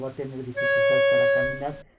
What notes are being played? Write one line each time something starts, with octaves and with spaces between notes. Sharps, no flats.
C#5